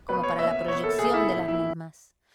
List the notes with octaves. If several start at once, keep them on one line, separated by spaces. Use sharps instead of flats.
B2 B4
C#5
B2 E5
B2 C#5
A4
B2 G#4
E4
A2 E4
E4
E3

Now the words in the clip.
como para la proyección de las mismas.